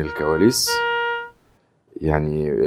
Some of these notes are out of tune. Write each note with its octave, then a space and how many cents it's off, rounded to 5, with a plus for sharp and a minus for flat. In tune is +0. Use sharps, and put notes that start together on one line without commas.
A#4 +20
A#4 +20